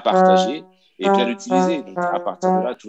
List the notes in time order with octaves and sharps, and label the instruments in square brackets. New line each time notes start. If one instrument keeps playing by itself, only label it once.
[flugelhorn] F#3
G3
F#3
F3
F#3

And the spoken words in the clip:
partager et bien l'utiliser. Donc, à partir de là, tout